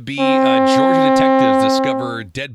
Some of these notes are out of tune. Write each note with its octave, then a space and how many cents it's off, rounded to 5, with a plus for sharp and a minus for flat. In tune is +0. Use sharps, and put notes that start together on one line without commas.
C4 +25